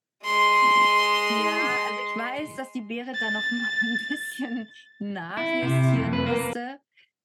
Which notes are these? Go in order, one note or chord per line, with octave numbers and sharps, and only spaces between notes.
G#3 C6
A6
E4
C3
F2
B4
A#3